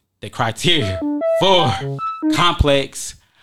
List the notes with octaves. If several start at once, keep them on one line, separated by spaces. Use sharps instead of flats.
E5
D4
E5
A#5
G5
C#3
E6
D#4
C7